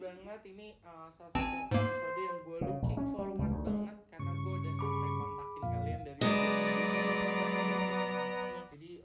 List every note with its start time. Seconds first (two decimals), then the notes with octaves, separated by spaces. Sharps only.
1.35 A1 C4 G#5 A5
1.71 G#2 A#3 C5
2.61 C#3
2.82 A#1
2.97 C#4
3.19 G3
3.39 C#2
3.51 D2
3.67 G#3
4.19 G2 C#3 C#6
4.79 G#4 B5 D6
5.63 F2 A#2 F5
6.21 F#3 G#3 B3 D5 A#5